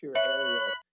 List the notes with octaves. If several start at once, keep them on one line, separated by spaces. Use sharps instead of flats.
C#5 E5 B5 F#6